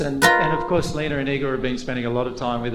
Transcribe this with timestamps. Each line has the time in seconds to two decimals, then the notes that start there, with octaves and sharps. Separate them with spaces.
0.22 F4 A#4 B4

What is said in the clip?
And, and of course, Lena and Igor have been spending a lot of time with